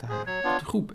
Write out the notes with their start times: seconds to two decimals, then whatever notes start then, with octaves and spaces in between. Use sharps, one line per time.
0.09 G#4 C5
0.26 F#3 C#5
0.43 B3 D4 F4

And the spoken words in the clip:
daar groep